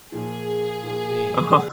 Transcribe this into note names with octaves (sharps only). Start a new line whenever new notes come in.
A#2 F3 A#3 G#4
A#2 F3 A#3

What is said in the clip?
nii